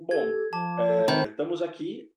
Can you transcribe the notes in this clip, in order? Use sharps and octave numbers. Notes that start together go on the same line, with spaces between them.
G4 A4 G#6
F3 A5 D6
A4
D#3 C4 B4 B5 G6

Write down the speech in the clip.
Bom, é, estamos aqui.